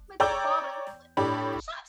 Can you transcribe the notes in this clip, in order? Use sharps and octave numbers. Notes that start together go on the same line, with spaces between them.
C#5 D5 G5 A#5 E6 G6
A2 D4 G4 C#5 B5